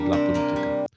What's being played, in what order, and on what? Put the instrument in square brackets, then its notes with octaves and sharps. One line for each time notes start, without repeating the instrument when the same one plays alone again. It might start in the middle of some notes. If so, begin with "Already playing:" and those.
Already playing: [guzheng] G3 A#3 D4 G4
C3 C4
C3 A#3
G3